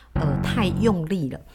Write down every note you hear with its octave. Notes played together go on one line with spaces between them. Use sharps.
F#1 E2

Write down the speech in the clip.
呃，太用力了，